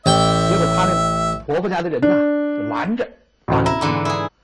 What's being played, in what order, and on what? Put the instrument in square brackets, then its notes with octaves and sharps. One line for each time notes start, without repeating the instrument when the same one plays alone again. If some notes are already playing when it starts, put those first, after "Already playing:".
[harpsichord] A1 G5 [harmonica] E5
[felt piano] D4
A1 D2
[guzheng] E4 [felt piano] A#5
[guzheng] G#2 D3 E3
E4 G#4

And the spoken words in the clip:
结果她那婆婆家的人呐，就拦着发生冲突，